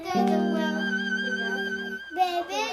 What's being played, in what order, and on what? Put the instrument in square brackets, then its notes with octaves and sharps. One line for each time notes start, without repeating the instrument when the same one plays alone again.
[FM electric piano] G3 A#3 G4 [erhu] G6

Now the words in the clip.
gathered round. Baby